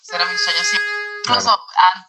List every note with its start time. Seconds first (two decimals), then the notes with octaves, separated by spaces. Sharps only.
0.11 G#4